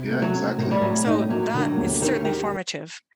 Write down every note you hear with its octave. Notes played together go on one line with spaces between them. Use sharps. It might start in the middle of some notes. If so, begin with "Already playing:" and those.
Already playing: C3
A3
F#3
C3
A2 D#3
G3
A2 F#3
A2 D#4
F#3 A#3
D3 D#3
F#3
D#2
D#3 G4
D#3 G4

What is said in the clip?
Yeah, exactly. So that is certainly formative.